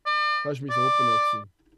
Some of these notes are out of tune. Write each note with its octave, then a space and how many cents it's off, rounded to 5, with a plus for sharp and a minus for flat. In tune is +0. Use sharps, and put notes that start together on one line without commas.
D5 +40
D5 +10